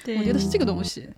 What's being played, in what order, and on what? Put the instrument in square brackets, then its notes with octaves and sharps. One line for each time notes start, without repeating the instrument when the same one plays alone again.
[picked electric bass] E2 [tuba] G3
[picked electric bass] F2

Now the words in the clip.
我觉得是这个东西。